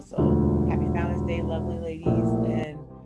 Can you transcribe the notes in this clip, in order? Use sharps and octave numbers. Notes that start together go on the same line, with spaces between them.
E1 D2 D3 F3 A3
A#1 A#2 A3 E4